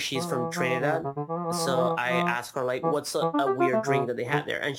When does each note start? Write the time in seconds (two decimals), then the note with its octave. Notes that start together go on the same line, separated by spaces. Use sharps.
0.15 E3
0.21 F3
0.29 E3
0.56 F3
0.67 E3
0.79 D3
0.91 C#3
1.04 C#3
1.16 D3
1.29 E3
1.37 F3
1.44 E3
1.51 F3
1.58 E3
1.66 F3
1.74 E3
1.81 F3
1.88 E3
2.06 F3
2.83 E3
3.22 E3
3.34 D4
3.46 G4
3.60 F4
3.73 A3
3.85 C#3
4.32 D3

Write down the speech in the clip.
She's from Trinidad, so I asked her like, "What's a, a weird drink that they had there?" And